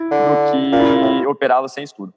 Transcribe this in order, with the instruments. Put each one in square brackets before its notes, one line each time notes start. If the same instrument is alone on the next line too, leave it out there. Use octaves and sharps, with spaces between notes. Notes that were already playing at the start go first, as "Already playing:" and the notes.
Already playing: [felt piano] E4
[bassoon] D3
[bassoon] A#2 [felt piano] F4
[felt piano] E4
F4
[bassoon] A2